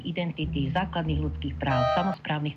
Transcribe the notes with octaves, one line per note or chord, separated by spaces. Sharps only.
D2 E3
D#2
D#5 E5 G5